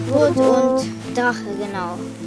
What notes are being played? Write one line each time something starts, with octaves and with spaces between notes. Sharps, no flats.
C4
A#4
F4
C4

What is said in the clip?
Rot und Drache, genau.